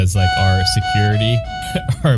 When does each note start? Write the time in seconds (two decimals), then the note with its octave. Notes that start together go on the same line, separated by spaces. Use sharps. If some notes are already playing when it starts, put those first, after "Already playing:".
0.18 F#5
0.82 F#5
1.14 E5
1.47 F#5